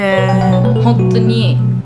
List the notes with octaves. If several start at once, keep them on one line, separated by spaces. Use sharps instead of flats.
C#5
B2 B4
G5
F#3
F#5
B2 C#5
A3 B4
A4
B2
F#3 F#4
B2
A3
B2
F#3